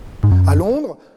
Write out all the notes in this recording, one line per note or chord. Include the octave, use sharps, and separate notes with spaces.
G#2
F#2